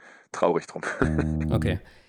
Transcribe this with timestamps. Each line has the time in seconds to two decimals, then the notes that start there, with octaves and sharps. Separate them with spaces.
1.03 D#2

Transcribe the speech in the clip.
traurig drum. okay.